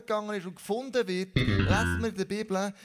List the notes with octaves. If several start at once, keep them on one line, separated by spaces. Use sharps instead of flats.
B2
G2
F#2
F2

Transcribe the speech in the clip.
gegangen ist und gefunden wird, lesen wir in der Bibel,